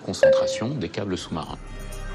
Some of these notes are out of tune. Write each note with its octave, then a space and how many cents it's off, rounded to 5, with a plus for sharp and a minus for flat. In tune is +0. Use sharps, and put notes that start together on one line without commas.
C5 +25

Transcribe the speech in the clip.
concentration des câbles sous-marins.